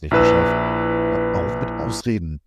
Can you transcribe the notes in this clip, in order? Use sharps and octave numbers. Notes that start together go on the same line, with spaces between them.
A#1 E4 B4 E6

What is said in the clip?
es nicht geschafft. Hör auf mit Ausreden.